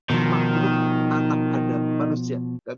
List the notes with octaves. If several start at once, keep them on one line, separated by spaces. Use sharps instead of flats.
B2 D#3 F3